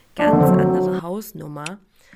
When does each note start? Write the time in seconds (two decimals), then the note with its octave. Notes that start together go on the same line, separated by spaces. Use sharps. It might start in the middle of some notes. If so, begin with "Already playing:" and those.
0.19 D4
0.26 A3
0.33 D3
0.40 C4
0.47 F#3